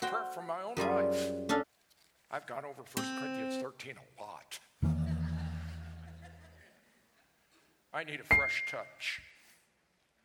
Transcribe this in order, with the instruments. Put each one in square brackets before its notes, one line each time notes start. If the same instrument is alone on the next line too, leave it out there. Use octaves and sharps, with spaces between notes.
[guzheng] F#4 C5 G5
F#2 G3 F4 G#4
C#4 D4 A4 F5
[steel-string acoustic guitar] C4
[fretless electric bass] E2 D#3 E3 A#3
[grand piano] C7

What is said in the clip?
prayer for my own life. I've gone over 1 Corinthians 13 a lot. I need a fresh touch.